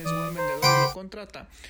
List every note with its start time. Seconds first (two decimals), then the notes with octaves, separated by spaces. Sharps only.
0.05 E3 D5 D#6
0.38 C5 A#5
0.63 C#3 C5 F#5 G5 B5 C6 D6